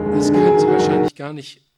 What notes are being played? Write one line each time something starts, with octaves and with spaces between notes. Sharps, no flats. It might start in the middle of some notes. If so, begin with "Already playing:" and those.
Already playing: F1 D#2 D3 G#3
D3
F#3 G#4
D#3
F#4
F#1